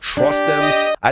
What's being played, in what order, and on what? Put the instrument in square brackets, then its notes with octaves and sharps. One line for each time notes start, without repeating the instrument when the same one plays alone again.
[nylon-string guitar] D4 [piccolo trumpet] G4
[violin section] D#5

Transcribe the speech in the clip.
trust them. I